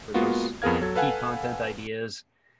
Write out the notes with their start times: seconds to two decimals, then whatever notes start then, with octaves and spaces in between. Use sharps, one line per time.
0.14 G#3 A#3 B3 F4 F#4
0.62 F2 B3 G#4 A#4 F5 G#6
0.81 F#3 A4 G#6
0.95 A4 B4 F5 F#5 G#5